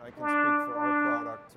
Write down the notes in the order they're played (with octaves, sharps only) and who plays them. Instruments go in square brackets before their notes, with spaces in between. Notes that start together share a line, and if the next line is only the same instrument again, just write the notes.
[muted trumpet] D4
D4